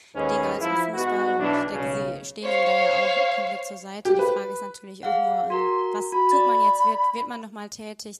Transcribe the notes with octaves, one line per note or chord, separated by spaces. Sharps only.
D#2 G#2 C#4 G#4 B4
F3 E4
G#2 B3 F#4
B1 E3 D4
B1 C#3
C5 C#5 F5
G4
B4
G#4 F5 F#5
F#4 A#4 A#5 C6
F#4 B5
D5 A6